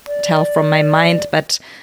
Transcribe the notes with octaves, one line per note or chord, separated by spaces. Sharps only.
D5